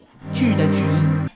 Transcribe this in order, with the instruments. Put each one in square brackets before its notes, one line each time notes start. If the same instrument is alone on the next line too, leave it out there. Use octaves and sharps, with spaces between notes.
[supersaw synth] G2 D#3 G3 C4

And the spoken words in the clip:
巨的巨婴。